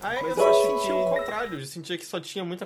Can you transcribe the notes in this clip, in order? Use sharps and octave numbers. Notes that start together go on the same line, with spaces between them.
B5
G#4 B4 C#5 E5 B5
E6 A#6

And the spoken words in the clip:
Ah, Mas eu, eu acho sentia que- o contrário, eu sentia que só tinha muita